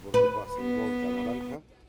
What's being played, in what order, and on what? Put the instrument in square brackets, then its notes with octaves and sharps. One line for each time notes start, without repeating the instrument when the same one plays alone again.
[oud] B4
[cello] B3